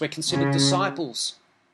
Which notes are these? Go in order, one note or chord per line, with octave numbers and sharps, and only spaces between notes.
C#3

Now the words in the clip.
We're considered disciples